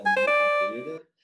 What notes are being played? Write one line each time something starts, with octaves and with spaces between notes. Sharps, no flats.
G#5
C5
D5